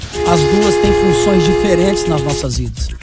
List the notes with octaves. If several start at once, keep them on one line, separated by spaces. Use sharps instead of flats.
F4 G#4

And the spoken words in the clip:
as duas têm funções diferentes nas nossas vidas.